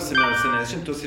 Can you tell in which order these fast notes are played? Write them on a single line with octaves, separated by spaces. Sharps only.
G6 D6 F#6 A#5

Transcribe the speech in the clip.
sam je, ali se ne sećam, to si